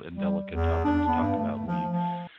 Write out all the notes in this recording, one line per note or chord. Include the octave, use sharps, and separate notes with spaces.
G3
E2
D4
B3
G2
A3
F3
F3